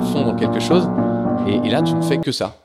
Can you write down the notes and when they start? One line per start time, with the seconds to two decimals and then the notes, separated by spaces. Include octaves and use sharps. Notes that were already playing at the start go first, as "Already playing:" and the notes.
Already playing: B1 A#2
0.16 A#2
0.43 A#2
0.70 B1
0.98 A#2
1.25 G1
1.53 G1
1.80 E3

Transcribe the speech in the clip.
fond dans quelque chose. Et, et là, tu ne fais que ça.